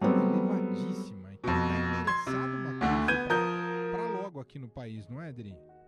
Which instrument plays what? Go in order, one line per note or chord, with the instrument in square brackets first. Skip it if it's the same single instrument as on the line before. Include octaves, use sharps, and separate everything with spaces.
[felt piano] F#3 G3 A3 B3 C4
[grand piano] F2 B2
C6 G#6
C3
D2 D3 A3
B3 G6 G#6 D#7
F3 A#4 D#6 G6